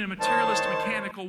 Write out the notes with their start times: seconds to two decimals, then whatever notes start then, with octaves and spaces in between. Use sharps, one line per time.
0.20 D#3 C5 C#5 A5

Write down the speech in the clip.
in a materialist, mechanical